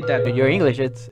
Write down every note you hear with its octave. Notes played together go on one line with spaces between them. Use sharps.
A#2 B4 F6